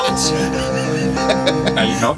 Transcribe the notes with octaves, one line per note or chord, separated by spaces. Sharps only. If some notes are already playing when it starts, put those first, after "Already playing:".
Already playing: G4 A#4
C2
D#3
C2
C3
C2
D#3
C2
C3 G4 A#4
C2
D#3
C2
G3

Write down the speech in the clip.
Ahí no.